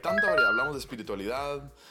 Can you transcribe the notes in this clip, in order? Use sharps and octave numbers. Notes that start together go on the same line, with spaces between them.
E5
G#6
D#5
F6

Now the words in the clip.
tanta variedad. Hablamos de espiritualidad,